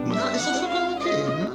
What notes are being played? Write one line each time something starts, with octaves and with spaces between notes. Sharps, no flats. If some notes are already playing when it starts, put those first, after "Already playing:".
Already playing: G3 B3 D4
E5
G#3 C4 E4 F#5
F5
E3 G#3 C#4 F4 D#5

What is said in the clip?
Man Ja, weiß ist doch ja vollkommen okay. Ne?